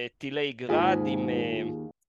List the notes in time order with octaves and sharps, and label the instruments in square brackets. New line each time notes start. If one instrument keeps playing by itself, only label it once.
[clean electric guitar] D#2 [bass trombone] G#2 [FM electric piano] F4 G#4